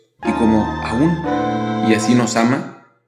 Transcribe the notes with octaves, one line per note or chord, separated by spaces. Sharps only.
D#2 C#4 D#4 F4 C5 G#5 A5
A#2 A3 D4 E4 B4 C5 F#5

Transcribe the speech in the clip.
y como aún y así nos ama,